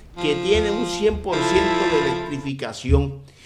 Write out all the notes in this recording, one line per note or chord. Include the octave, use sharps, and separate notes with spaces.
F3
F3 E4 A4